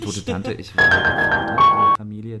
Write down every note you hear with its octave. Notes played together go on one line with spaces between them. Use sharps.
G#6
G6
G6
G#6
G6
C#6